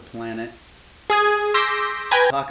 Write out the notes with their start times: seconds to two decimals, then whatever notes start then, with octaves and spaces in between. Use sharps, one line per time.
1.10 G#4 D#6 G#6
1.54 C6 D6 E6 G6 A#6 B6
2.11 B4 G5 G#5 A#5 G#6